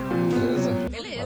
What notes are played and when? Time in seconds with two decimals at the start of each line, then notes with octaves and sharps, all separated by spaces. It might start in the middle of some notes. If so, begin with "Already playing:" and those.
Already playing: C3 C4
0.11 A#2
0.33 B3
0.57 F#3